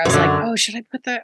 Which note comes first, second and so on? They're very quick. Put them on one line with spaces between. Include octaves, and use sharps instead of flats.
F#2 F#3 D3